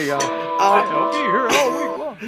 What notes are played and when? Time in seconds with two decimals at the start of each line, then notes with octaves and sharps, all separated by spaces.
0.08 C6
0.17 E4 B4 D5 B5
0.41 B5
0.66 C6
0.91 E4 B4 D5
1.65 E4 B4 D5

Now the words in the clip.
you go. Uh, I'll be here all week long.